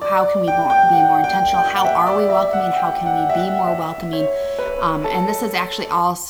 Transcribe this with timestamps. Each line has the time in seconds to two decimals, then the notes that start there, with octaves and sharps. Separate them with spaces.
0.02 D5
0.48 G5
0.70 G5
0.92 F#5
1.24 G5
1.54 G5
1.76 F#5
1.85 E5
2.07 D5
2.30 E5
2.53 F#5
2.76 G5
3.06 F#5
3.30 E5
3.37 F#5
3.67 E5
4.13 C#5
4.59 B4
5.04 A4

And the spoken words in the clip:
how can we more, be more intentional, how are we welcoming, how can we be more welcoming. Um, and this is actually all